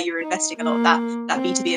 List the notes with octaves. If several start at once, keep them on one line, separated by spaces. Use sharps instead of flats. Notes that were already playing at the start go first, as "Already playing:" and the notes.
D#4
A#3
C4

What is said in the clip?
you're investing a lot of that that B2B